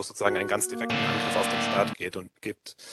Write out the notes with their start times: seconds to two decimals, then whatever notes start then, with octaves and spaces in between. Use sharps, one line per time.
0.23 F#4
0.66 A#3
0.90 A2 D3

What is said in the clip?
es sozusagen einen ganz direkten Angriff auf den Staat geht und gibt.